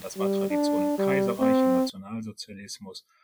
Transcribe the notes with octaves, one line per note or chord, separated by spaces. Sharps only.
G3
D4
G3
C4